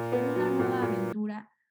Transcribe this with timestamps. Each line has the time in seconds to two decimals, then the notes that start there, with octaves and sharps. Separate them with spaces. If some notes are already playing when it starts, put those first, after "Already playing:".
Already playing: A#2
0.12 B3
0.36 F#3
0.59 A#2
0.82 A#2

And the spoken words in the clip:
una nueva aventura